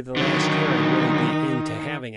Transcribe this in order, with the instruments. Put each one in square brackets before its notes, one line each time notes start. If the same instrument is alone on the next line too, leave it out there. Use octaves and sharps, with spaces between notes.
[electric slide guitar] D3 F#3 [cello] D#3 D#4